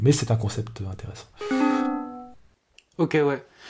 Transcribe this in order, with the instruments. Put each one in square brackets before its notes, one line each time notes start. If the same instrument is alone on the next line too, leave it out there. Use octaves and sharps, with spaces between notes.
[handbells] G#4
C4
D4
B3